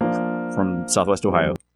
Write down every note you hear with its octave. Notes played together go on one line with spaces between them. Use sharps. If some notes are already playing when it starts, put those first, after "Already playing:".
F3 A#3 D4
F2 E3 G3 C4 G4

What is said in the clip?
from Southwest Ohio.